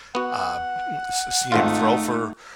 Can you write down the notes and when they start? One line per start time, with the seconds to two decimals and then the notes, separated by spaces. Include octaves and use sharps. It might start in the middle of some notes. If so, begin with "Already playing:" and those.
0.15 B3 F#4 F#5
1.52 G#1 G#2 A3 D#4 F4